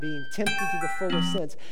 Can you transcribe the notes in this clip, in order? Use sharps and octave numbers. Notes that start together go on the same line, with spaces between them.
G6
G5 E7
C#6 A6
E6 F#6 B6
F3 C4 F#7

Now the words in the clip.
being tempted to the fullest sense.